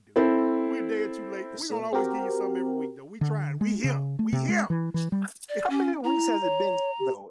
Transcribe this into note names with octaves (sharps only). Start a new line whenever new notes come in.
C4 E4 A4 C5
C4 F#4 G4 A#4
D3
G#3
C#3
A3
C3
G#3
E3
E3
G3
D5
C#4
E4 A#5
C#5
G4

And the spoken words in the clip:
do. We're a day or two late. Yes, we don't always give you something every week though. We trying. We here. We here. How many weeks has it been though?